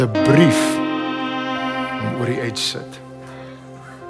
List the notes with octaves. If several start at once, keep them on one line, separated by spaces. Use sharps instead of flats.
C4 D#4